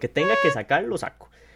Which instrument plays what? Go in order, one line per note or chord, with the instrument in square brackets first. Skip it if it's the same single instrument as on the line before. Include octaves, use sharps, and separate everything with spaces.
[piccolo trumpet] C#5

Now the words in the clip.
que tenga que sacar, lo saco.